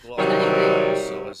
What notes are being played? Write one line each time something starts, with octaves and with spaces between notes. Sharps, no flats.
C3 D#3 F#3 G3